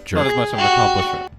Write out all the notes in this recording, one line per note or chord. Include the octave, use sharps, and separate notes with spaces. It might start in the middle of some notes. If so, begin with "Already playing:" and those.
G#4
F#4 G4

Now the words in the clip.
Not as much of an accomplishment